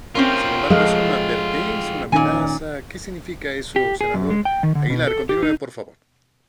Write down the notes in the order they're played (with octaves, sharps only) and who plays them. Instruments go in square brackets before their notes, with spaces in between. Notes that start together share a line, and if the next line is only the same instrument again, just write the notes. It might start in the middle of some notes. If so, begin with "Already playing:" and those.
[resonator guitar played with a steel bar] C4 C#4 A#4 [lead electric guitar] F4 G4
[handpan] F3 A4 F5 [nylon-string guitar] G#3
[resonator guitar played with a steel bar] A#2 G#5 [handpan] D#3 C#4 D#4
[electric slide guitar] G4
G#4
F#2
G#3
G5
D#3
D3
B2
A4
G4
D#4